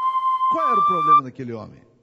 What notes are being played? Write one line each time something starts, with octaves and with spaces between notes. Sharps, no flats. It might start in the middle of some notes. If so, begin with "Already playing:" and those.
Already playing: C6
D6